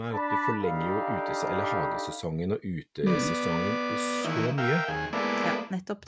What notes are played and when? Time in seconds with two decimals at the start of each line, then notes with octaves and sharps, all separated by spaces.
0.13 D4 A5 B5
0.59 D4 D#4 G4 A4 F5 B5
3.07 B3 D5
4.25 D#3 E3 A#3 E4
4.58 A#4 E5 F5 G5
4.88 D#2 G#4
5.13 G#3 A#3 B3 E4 A4 D5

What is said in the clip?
er at du forlenger jo utes eller hagesesongen og utesesongen så mye. Ja, nettopp